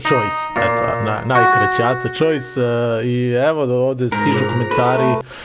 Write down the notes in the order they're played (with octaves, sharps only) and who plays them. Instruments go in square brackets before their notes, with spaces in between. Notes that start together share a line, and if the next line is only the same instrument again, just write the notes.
[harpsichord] D#4
A#2
F#4
[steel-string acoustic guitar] G#2 [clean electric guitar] A#4 [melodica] A#5
[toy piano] F4 G#4 C5
[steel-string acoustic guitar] A4 [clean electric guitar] B4
[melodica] A3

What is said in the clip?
Choice, eto, na, najkraće Aca Choice uh, i evo da ovde stižu komentari